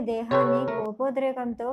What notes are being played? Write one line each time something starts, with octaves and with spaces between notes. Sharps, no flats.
C3 A4 B4 C#5
A3 A#4